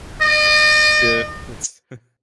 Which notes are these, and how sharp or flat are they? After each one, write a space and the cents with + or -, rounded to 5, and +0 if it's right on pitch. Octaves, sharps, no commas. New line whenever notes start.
D#5 -40